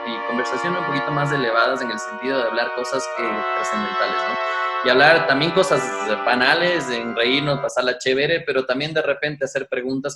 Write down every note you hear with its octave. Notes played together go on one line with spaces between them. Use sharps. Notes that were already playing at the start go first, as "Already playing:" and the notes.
Already playing: C#4 F4 A#4 D5
F#4 A#4 D#5
F#4 A4 C5 E5
D4 G4 B4 E5 G5
B3 E4 G4 C5 F5